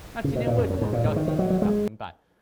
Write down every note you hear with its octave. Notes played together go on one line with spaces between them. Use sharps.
C#3
B2
A#2
F#2
F#2
G#2
A#2
G#2
D#3
D#3
F#3
F#3
G#3